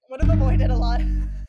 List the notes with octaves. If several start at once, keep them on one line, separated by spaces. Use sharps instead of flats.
G1 D#4